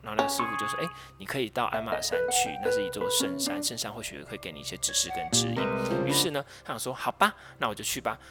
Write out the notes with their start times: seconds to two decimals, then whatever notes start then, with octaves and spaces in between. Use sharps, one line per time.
0.19 C#4
0.40 G#4 C#6
1.74 E5
1.92 D#5
2.12 B4
2.28 F#5
2.46 G5
2.65 B4
3.01 B4
3.20 C#4
3.46 D4
4.89 C#5
5.08 F#5
5.33 A#2 G4
5.56 C3 G3 G#3 A#4 B4 E5
5.91 C#3 F3 C5
6.09 D4 D#5 F#5 B5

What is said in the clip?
然后那个师傅就说，诶，你可以到鞍马山去，那是一座圣山，圣山或许会给你一些指示跟指引。于是呢，他想说，好吧，那我就去吧。